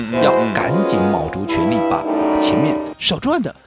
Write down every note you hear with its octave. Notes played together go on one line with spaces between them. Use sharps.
E3 G#3 E4 F#4 C5
F#3 G#3 A#3 B3 C#4 F4
G2 E4
F#2 G3 A3 D#4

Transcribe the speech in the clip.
嗯嗯嗯、要赶紧卯足全力把前面少赚的。